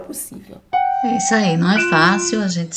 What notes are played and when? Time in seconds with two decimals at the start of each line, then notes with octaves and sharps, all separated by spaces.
0.73 F#5 G5
1.76 F4 F#6 D7 E7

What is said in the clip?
possível. É isso aí, não é fácil, a gente